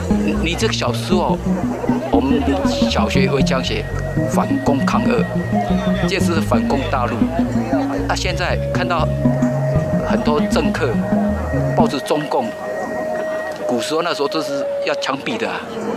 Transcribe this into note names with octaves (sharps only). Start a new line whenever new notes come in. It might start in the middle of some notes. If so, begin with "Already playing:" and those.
Already playing: F2
B1 G#3
B1
A#2
A#2
B1 G#3
F3
B1
F#3
B2 B3
B2 B3
D#2 C#4
B3
D#2
C#4
F1 B3
A#3
D#2
G#3
C#3 F#3
F#1 F3
F#1
F#1
A#2 D#3
F#3
A#2
C#4
A#2 B3
F#3
A#1 G#3
A#3
A#2 F3
F3
A#2
G#3
B1 F#3
F#3
B1
F3
G#2 F#3
G#3
G#1
A#3
G#1
G#2
A#1 B3
B3
A#2
A#3
A#2 C#4
A#1
C#2
C#2
B2
C#2
C#3 B3
B3
C#3
F#2 D#3
F3
F#1
G#3
B1 A#3
G#3
B1 A#3
G#3
A#2
F#3
A#2
G#3
D#2
C#3
A#3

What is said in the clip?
你这个小时候，我们小学会讲写反攻抗俄，这是反攻大陆。那现在看到很多政客抱着中共，古时候那时候都是要枪毙的，